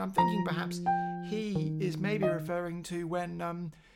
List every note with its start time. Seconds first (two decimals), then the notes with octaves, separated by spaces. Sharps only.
0.18 F3 A#5
0.86 G5
1.55 D#3
2.23 D#5